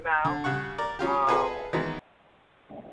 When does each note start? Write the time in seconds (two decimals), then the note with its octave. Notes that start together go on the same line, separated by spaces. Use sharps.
0.25 D3
0.44 C#3 G3 F#5 C#6
0.78 A#4 D5
0.99 F#3 C#4 F4 G4
1.27 F4 F#4 G#4 A4 B4 D#5
1.73 D#3 E3 F#3 G#3 B3